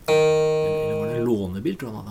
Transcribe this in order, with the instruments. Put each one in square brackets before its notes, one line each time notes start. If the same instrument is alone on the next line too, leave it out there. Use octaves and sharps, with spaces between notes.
[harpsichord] D#3